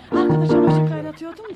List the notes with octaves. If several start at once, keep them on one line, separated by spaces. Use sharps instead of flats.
A#3 D4 F4
D#3
A#3 D4 F4
D#3